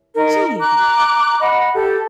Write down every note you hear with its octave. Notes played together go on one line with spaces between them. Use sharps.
D#4 A#4
A#5 D6 F#6
D#5 F#5 B5
G4 A4